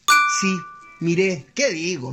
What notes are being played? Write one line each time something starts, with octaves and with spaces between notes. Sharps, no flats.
D6 F#6 D7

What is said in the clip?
sí, miré, ¿qué digo?